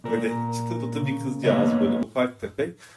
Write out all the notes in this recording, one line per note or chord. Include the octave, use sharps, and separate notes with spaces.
A#2 A#4
C#3
A#3 B3 B4 C#5 D#5